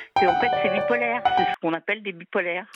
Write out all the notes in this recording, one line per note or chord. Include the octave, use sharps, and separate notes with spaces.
G5
F#5
F#5
D5
C#5
D5
F#5
G5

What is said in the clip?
que en fait c'est bipolaire, c'est ce qu'on appelle des bipolaires.